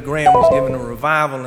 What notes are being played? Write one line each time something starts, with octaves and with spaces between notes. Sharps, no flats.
F#5
B4
E5
C5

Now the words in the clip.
Graham was giving a revival